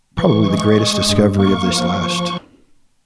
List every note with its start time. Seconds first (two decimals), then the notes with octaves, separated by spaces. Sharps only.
0.17 E3 C#6
0.48 G#3
0.79 G#3
1.09 G2
1.39 A#3 C#6
1.70 F3
2.01 F3